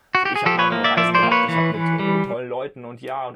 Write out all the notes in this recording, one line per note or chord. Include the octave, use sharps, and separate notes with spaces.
F#4
G4
G#4
F3 G4 A4
B4 C#5
A#3
D5 E5
F3 D5 E5
C5 D5
A#3
B4 C#5
E3
E3
G3